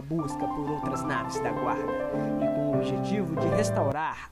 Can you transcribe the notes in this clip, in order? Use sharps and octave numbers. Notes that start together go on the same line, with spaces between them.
D3 C4 D6
A5
G5
C6
A5
C3 E3 C4 D6
E6
D6
C6
A5
A4
D3 C4 C5
C5
C5
A4
C5
D5
D3 A3 C4
E5
C3 G3 C4 D5
A2 E3 G3 C5
D5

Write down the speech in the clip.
busca por outras naves da guarda e com o objetivo de restaurar